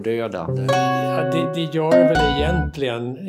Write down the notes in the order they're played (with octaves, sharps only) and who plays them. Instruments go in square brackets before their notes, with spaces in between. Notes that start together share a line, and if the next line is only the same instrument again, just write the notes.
[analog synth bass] C3
[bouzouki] F#4 C#5
[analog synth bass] C4 [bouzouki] D#4
[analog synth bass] A#1 [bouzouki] B4 F#5
[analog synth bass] D2